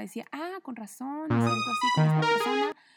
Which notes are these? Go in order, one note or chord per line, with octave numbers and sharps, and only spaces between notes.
A#2
D#6
B5
D#3
A#4
G#4